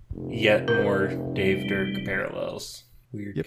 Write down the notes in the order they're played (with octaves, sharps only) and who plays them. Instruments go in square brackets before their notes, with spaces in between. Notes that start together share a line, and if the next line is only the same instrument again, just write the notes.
[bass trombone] F1
[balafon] A#4
[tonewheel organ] G3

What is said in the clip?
yet more Dave Dirk parallels, weird Yep.